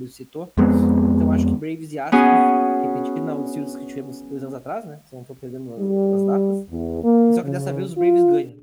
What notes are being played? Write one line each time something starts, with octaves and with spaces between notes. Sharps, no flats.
F2 G#3 B3 C4
B3 C#4 F#4 G#4
G3
E2
A#3
C#3
F4